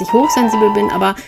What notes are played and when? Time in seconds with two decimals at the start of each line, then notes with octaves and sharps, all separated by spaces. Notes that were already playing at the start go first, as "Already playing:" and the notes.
Already playing: A5
0.09 A#5
0.23 B5
0.33 A5
0.42 G5
0.53 B5
0.83 B5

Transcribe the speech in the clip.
ich hochsensibel bin, aber